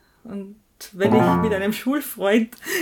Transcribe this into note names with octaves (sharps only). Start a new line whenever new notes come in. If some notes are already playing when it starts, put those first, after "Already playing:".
A2
B2
F3
F2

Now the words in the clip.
und wenn ich mit einem Schulfreund